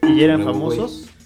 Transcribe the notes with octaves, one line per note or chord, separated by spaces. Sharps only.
D#4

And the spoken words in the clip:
¿Y ya eran famosos?